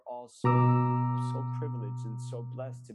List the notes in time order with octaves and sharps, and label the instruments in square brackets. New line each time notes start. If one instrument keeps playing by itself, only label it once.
[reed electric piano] B2 A#5 D6 E6